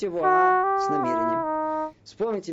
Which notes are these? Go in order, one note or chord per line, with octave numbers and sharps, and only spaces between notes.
F#4
G4
E4
D#4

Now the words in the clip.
его, а с намерением. Вспомните